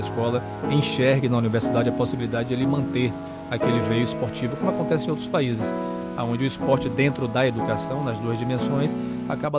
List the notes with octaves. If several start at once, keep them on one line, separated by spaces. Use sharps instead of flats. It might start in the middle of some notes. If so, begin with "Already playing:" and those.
Already playing: G#2 E3 G#3 C#4 F#4
F#2 D#3 A3 E4 G#4
E2 C#3 G#3 D#4 F#4
F#2 C#3 E3
D#3 A3 E4 B4 D#5
B2 G#3 D#4
F#3 B3 E4
F#2 E3 B3
E3 G#3 C#4 E4
B2 F#3 A3